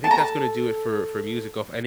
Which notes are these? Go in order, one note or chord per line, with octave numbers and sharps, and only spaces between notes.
A4 A5
A#5
A5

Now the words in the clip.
think that's going to do it for for music off, and